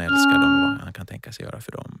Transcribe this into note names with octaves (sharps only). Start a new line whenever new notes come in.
C#4 F6